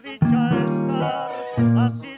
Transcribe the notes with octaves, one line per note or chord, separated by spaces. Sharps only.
D#3 A#3
D#3 G3 A#3 C#4 F4
B4 D#5 F#5
A#2 A#3